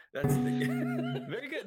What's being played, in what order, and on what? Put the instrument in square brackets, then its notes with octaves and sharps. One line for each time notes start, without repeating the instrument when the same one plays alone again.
[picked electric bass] C#3 B3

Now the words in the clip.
That's very good.